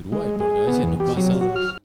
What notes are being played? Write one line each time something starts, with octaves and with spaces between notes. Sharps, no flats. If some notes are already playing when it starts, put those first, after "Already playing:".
G#3
G#4
B3
E2
G4
F#3
F#4
F6